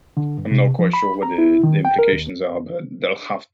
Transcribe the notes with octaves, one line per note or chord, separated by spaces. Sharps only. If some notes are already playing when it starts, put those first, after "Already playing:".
D3
G2
C3
F3
B5
A#5
E4
D#3
G5
A#4
D#2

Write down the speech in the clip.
I'm not quite sure what the, the implications are, but they'll have.